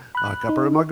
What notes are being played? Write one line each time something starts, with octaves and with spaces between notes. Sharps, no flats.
B5 F#6
D#4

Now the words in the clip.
a cup or a mug